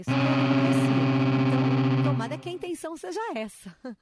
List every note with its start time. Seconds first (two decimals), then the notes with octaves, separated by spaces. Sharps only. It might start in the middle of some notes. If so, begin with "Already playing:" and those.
0.08 C3 C#4